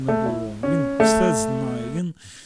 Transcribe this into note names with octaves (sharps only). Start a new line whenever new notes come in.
A3
E4
C#4
A3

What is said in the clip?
не було. Він все знає. Він